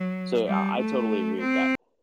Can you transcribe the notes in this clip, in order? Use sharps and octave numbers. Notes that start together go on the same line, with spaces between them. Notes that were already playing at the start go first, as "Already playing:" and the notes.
Already playing: F#3
G3
A3
C4